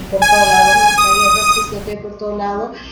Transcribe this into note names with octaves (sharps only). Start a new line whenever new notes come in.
G#5
D#6